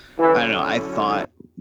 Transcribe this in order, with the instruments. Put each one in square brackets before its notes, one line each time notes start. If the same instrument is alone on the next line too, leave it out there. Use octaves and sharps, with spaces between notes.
[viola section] D3 F#3 C#4 E4 [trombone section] E3